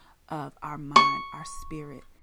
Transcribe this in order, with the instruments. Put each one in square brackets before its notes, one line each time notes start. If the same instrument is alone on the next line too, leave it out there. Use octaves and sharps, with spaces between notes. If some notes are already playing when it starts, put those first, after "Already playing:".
[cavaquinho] C#6